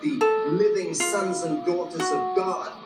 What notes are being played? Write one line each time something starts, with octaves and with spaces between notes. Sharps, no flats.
A4
F4
F#4